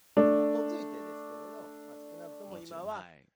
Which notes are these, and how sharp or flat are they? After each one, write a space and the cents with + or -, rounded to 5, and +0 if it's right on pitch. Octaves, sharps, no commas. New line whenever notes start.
A3 +0 D4 +0